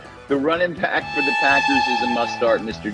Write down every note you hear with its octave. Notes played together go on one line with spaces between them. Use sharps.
G#5 A5